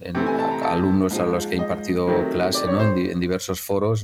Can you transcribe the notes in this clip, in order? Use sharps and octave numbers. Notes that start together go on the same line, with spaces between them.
C3 E3 A3
G#5
A5
A#5
A5
G#2 F3 G#3
D#5
C3 D#3 F#3 A3
D5
C#5
C5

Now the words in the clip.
alumnos a los que he impartido clase ¿no? en, diversos foros.